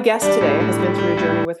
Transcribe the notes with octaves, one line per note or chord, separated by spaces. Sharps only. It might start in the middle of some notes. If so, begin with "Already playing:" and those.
G3 D4
A2
A2
G3
G3
A2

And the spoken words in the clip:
guest today has been through a journey with